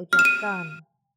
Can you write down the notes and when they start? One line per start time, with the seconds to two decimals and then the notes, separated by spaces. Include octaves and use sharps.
0.13 F6
0.19 E7
0.25 D#7